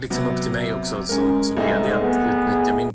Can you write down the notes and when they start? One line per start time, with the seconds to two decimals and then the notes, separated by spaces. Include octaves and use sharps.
0.10 C3 F#3 B3
1.09 G#3 C#4 A#4
1.57 C2 G#2 A3 D#5
2.02 B3 G#4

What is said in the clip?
liksom upp till mig också som, som VD att utnyttja min